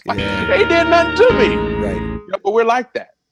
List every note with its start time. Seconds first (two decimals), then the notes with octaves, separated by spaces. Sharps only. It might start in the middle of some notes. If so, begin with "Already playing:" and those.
0.18 D#2 A2 D#4 A#4 A#5
1.30 A1 D#2 G#3